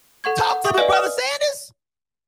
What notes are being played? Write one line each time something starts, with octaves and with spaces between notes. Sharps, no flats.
A4 F#5 C#6 G#6
G6
F#5
E5 C#6 D#6
B4 D5 D#5 F5 G#5
D#6 F6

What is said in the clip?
Talk to me, brother Sanders.